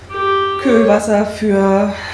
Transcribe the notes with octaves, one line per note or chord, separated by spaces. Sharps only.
G4
C#5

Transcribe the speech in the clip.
Kühlwasser für